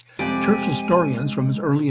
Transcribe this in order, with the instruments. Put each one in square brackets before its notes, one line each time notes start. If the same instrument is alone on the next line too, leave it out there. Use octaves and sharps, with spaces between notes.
[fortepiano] F2 C3 [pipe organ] G#3 [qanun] G4 D5 [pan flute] G#5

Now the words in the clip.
Church historians from as early